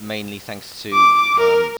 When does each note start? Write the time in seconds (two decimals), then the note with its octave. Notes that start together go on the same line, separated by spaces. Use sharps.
0.93 D6
1.40 A#4